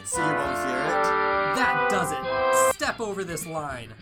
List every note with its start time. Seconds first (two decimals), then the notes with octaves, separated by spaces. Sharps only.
0.14 A3 B3 D4 F4 B4
0.85 G3 D4 G4 A4
1.55 B3 C4 G4 B4
2.25 B3 C4 E4 G4 C5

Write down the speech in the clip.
So you won't hear it? That does it. Step over this line.